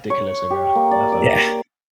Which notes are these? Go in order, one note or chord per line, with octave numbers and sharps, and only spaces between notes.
C#5
G4
A#3
D5
D5